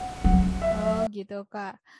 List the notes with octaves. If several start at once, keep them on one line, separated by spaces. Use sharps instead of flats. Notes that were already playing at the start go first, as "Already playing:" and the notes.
Already playing: F#5
F#3 F#5
E5